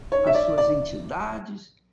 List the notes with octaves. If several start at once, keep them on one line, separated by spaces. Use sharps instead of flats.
C#5
E5
D5
D5